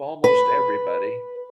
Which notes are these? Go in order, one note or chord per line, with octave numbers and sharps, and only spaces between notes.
B4